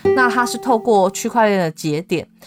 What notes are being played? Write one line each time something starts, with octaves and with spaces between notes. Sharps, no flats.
G4